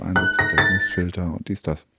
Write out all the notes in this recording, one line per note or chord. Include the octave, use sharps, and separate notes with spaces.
F#6
A#6
A6